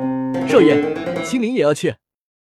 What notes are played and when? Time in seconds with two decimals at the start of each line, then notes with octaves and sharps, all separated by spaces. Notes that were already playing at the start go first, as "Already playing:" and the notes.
Already playing: C3
0.34 F3
0.41 E3
0.49 D#3
0.57 D3
0.70 D3
0.83 D#3
0.96 E3
1.06 F3
1.16 E3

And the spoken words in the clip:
少爷，青灵也要去。